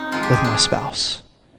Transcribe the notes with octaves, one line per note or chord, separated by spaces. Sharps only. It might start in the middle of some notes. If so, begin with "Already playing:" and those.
Already playing: C4 D#4
C3 F3 G#3 F4
G4
G#4
D4